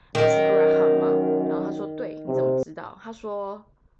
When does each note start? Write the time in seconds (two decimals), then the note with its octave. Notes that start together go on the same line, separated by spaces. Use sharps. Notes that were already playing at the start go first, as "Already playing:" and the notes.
0.15 F#2 D#3
2.28 C3